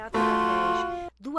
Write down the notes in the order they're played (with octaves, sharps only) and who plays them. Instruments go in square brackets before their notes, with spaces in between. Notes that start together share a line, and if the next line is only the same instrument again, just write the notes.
[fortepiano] A3 [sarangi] F4 [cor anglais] F#4 [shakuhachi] C6